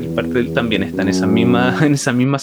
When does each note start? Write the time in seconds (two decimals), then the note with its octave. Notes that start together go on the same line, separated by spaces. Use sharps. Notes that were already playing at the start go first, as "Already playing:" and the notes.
Already playing: E2
0.41 E2
0.93 F#2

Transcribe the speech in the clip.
el parte del también está en esas mismas en esas mismas